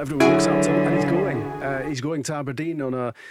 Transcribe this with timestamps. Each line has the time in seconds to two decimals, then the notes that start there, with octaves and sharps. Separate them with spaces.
0.20 D3 E3 F#3 E4 F#4 G#4 G#5 D7